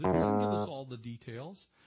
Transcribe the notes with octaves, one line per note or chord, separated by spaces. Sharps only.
F#2
E2
G#2